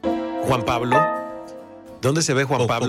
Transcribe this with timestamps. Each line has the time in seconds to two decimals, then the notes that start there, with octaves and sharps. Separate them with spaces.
0.03 A#3 C4 E4
0.92 D#5 A5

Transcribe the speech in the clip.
Juan Pablo. ¿Dónde se ve Juan Pablo?